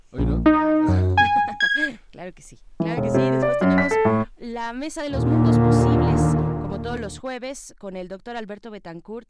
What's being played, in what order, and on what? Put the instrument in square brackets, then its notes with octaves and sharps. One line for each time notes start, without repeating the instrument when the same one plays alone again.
[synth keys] A#1
D#4
F#2
G#5
G#6
[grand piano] E3
E1
C3
D5
F#2
B6
A4
A2
[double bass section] D#2 A#2 D3 D#3 A#3